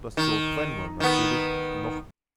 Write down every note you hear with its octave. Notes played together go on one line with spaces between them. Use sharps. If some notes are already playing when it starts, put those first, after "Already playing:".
D#3
D#3 B3